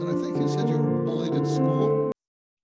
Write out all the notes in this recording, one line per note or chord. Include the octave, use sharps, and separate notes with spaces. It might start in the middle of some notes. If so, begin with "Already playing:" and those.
Already playing: F3
D4
D3
A#3
F3
E4
D3
C4
A3